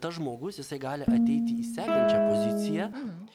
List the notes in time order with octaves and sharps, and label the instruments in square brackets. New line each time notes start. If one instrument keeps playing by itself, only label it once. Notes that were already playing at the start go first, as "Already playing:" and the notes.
[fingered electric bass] A#3
[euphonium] G#3 [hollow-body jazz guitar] E4